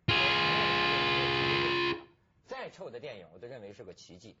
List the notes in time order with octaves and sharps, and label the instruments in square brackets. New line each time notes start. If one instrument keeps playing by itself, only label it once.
[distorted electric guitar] F4 G#4